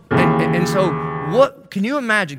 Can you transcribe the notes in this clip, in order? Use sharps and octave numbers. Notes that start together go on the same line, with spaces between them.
D#2 C#3 E3